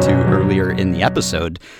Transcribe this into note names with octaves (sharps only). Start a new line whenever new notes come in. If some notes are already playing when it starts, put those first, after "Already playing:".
Already playing: E2 B2 F#3 C#4
F#3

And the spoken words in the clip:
to earlier in the episode.